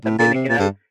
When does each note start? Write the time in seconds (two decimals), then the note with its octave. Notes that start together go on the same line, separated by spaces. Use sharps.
0.05 A2
0.19 A#2
0.34 C3
0.48 A#2
0.59 G2